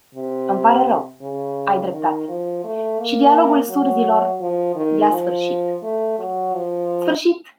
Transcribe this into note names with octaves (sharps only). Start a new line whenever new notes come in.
C3
C#3
D#3
F3
A3
A#3
F#3
F3
D#3
F3
A3
F#3
F3